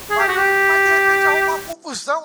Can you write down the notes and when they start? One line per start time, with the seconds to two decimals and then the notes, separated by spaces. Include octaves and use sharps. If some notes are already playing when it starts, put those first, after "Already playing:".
0.10 G#4
0.19 G4
0.28 F#4
0.37 G4